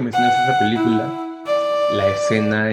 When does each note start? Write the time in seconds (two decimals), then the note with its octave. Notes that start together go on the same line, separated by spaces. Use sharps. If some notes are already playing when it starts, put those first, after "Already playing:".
0.13 F#5
0.76 E4
1.47 D5